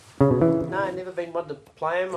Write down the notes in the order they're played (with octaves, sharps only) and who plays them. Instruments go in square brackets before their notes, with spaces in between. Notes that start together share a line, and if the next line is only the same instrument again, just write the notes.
[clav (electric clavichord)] C#3
B2
E3